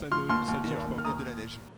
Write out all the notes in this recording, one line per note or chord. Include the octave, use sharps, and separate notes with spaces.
F3 C6 F6
D#2 C6 F6
D#2
D#3
D#2
F6
D#2 A#5 D#6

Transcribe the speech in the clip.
ça ne, ça ne Et il y aura peut-être de la neige.